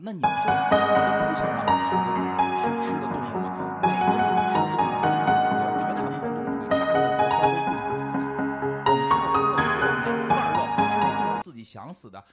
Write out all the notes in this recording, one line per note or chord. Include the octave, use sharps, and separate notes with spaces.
G#1 G#5
G#1 F#5
G#2 D#5
G#1 F#5
G#1
G#1
F#2 A#5
F#3
F#2
F#2 G#5
A#3
F#2
G#1
F#3
G#1
F#3 G#5
F#5
G#2
F#5
F#3
G#5
D#3 A#5
A#1 G#5
D#3 F#5
G#2 F#5
G#2
A#1
C#3
A#3
C#2
C#2 D#5
C#3 F#5
C#3 G#5
A#5
C#3 G#5
C#2
C#3
C#2
C#2
C#3
C#3 A#5
D#2 C#6
C#3 D#6
D#2 G#6
C#3 F#6
A#3
G#1 G#5
G#1 A#5
G#2 G#5
G#1 A#5